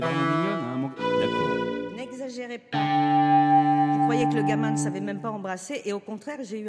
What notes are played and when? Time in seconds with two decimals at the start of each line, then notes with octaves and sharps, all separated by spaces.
0.02 E3
0.99 A#1 B4
2.74 D3 G5